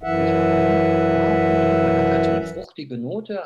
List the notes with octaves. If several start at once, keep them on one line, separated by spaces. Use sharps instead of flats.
F#2 E3 E5 F#5